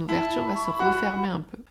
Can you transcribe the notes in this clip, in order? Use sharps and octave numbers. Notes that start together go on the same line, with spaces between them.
E4 A5
B5
C#6
B5
F#4